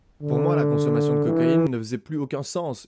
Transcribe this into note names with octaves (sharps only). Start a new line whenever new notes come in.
D3
E3